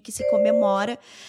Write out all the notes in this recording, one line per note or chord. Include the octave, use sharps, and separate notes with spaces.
C5 D5